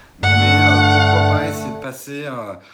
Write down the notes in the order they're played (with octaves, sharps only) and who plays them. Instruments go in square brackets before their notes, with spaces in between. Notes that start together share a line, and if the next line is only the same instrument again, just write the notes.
[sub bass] G2 [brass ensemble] D3 A3 [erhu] F#5